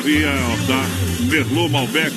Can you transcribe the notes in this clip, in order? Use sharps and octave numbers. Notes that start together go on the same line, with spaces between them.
F2
A2
G#2
G2
F#2
F2
G2
A2
A#2
B2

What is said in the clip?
Viel, tá? Merlot, Malbec,